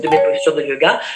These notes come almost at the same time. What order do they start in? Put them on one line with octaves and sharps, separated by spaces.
A5 G5 C#5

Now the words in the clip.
de, mes postures de yoga,